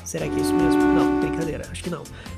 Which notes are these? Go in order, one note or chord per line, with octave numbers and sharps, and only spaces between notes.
D4 F#4